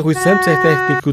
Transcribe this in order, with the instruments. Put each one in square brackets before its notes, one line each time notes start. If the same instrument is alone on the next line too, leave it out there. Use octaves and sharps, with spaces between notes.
[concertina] F#4